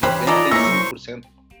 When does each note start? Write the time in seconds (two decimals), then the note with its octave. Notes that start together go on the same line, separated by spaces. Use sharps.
0.03 E3 C#4 G4 B4 C5 B5
0.27 G#3 D#4 F4 A4 D5 D#5 A#5
0.51 A3 A#3 E4 G#4 C#5 A#5 C#6 E6
0.66 F#3 C5